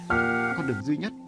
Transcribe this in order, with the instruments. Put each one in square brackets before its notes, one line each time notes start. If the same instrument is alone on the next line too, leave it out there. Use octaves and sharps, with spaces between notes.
[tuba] A#2 [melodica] G4 F5 F#5 [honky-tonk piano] F6